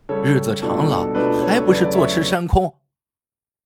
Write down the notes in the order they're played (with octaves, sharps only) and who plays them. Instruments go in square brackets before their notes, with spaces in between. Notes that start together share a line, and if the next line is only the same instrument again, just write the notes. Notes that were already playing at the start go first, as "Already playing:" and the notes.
[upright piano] C#3 G3 C#4 A4 C#5
C#2 B2 G3 D4 A4
A4
C#2 B2 A3 D4 B4
A4 C#5
E2 C#3 F#3 A3 B4 D5
D5
C#5 E5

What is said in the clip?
日子长了还不是坐吃山空？